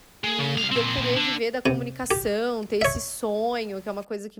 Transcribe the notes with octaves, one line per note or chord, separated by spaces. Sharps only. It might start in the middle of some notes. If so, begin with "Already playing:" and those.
G#3
C#3
C2 F5
A#2 C4
D3
C3
G4
C#5 E5